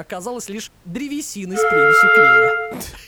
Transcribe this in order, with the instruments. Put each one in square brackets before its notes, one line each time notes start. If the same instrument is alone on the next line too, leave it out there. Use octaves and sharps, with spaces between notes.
[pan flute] A4 [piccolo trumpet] F5